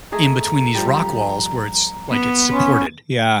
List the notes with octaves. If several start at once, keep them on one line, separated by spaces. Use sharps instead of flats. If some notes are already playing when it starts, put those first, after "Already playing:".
A3 G#4 D#5 A#5
F3 G3
B3
C#4 C6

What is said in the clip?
in between these rock walls where it's like it's supported Yeah.